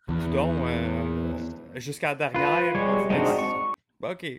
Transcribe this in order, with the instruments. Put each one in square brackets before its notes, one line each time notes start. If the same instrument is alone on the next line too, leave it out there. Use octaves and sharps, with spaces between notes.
[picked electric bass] E2
[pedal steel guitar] F4 B4
G3 G#3 C#5
G#3 C4 D4 D#4 F#4
C#6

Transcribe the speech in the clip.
coudon euh, jusqu'à la dernière, on dirait que Ouais. Ben, OK.